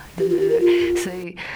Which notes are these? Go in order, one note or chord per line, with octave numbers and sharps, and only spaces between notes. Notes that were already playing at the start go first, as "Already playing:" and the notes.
G4
F4
G4
A#4
F4